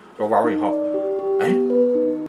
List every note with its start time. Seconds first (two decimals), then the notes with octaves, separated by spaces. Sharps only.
0.19 A#4
0.44 D#4
0.70 D5
0.94 G4
1.19 G4
1.45 B3
1.70 B4
1.95 D#4